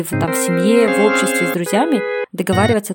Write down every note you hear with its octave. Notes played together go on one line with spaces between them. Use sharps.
G#2 C#3 C4 D#4
C4 A#4 C5
C4 C#4 G#4 C5 F5
G#4 B4
G2 A#2 F#5 A#6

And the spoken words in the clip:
в, там, в семье, в обществе с друзьями договариваться